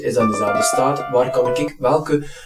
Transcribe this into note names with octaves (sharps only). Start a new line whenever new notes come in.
D5
D5
F5
E5
F5
F#5
F5
E5
B4